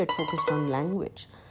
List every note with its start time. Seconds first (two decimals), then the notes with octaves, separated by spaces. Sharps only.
0.09 B5
0.19 C6
0.28 B5
0.38 C#6
0.47 B4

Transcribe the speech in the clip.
had focused on language.